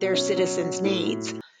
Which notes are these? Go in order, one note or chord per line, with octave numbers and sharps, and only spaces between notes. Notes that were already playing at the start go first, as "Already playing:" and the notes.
Already playing: B2 F#3
C#4
F#3
F#3
A2
A2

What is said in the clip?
their citizens' needs.